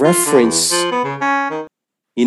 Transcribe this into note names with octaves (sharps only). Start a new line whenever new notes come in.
F4
D3
E2
F3
B3
C#3
C#4
D#3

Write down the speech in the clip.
reference. You